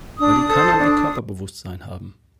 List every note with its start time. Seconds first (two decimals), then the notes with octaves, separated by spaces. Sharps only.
0.18 D4 D#6
0.48 A4 C5
0.78 D4 D#6